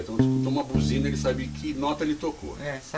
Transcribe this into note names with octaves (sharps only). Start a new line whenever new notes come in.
C3
D2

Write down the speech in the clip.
Então escuta uma buzina, ele sabe que nota ele tocou. É,